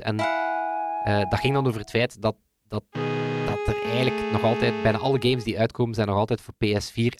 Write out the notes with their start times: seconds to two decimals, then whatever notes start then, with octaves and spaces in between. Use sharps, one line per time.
0.19 E4 F5 F#5 G#5
2.95 B2 D#3 G#4
3.85 A3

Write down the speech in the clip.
En dat ging dan over het feit dat, dat, er eigenlijk nog altijd, bijna alle games die uitkomen, zijn nog altijd voor PS4